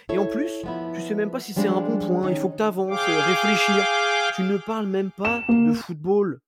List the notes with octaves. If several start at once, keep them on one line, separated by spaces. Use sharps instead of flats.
E4 A4 C#5
F3 B3 E4
F3 G3 G#3 D4
D#3 C#4 D#4
G#4 F5 G5 D6
E7
A#3